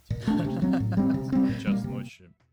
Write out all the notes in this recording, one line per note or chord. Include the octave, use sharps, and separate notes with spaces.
A#2
A3 D4
C3
F#3 C4
A2
G3 C4
C3
G3 C4
A#2
G3 A#3
C3